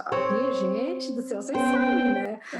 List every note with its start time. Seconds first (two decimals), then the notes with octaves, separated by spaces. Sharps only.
0.12 C4 C#5
1.55 B3 C#4 C5 G5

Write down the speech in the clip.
A gente do céu, vocês sabem, né?